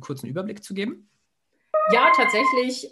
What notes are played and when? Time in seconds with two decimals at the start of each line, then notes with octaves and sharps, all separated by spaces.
1.74 D#5
1.93 C6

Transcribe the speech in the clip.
kurzen Überblick zu geben? Ja, tatsächlich